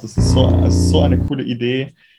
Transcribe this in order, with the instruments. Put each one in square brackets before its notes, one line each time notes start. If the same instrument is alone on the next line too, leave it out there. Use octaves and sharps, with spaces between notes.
[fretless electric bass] A#1 F2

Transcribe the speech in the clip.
Das ist so, ist so eine coole Idee,